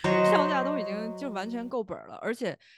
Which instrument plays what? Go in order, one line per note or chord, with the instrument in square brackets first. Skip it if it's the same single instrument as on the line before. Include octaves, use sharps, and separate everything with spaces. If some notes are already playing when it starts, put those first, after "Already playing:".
[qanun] F#3 C5 C#5 D#5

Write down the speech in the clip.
票价都已经就完全够本了，而且